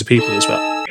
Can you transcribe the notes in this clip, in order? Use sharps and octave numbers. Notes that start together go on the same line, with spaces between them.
D#4 A4 D#5 G#5 A5 E6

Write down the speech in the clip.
of people as well.